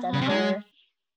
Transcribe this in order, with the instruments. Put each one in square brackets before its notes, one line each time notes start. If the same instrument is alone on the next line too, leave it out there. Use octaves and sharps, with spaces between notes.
[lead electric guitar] C#3
C3
G#3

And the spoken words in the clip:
denver